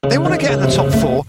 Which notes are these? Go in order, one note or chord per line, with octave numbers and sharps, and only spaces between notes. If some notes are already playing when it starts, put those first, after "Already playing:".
C#3
D#3
C#3
C3
C#3
A3